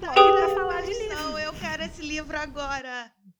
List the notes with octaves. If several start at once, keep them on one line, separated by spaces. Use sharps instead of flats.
G4 G#4 B4 G5 D#6